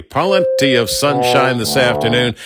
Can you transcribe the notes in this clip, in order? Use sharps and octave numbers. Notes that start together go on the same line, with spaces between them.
C5
B2
D2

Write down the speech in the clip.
Plenty of sunshine this afternoon.